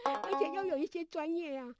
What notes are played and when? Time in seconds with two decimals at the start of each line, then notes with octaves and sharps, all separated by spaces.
0.06 C#4
0.15 G#3
0.24 F#3
0.32 C#4